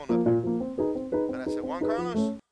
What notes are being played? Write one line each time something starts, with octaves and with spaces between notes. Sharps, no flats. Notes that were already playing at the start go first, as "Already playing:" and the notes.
F3 A#3
A#2
F3 A#3
C4
D#4 G#4 B4
C4
D#4 G#4 B4
C4
D#4 G#4 B4
C4
D#4 G#4 B4
F3
A3 C#4